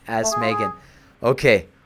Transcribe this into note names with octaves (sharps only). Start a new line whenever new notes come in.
A3
G#4
F4
G#4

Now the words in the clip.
ask Megan, okay,